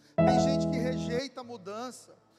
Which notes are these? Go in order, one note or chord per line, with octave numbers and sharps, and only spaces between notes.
E2 E3 G#3 E5
F#5
E5